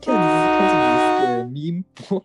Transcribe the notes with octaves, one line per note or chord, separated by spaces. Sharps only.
D#4 F#4